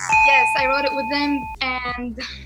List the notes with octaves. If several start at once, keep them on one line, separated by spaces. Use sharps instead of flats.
A5 D#7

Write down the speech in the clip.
Yes, I wrote it with them, and